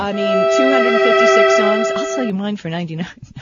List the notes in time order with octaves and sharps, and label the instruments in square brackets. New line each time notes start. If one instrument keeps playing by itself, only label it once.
[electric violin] G4 E5